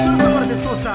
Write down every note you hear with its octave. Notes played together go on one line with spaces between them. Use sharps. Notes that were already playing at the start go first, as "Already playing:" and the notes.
Already playing: C3
G3 D4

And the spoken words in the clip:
Que horas agora, Testosta?